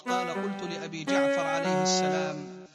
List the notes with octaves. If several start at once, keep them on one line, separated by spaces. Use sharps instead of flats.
B3
G3
C#4
F#3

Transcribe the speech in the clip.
قال قلت لأبي جعفر عليه السلام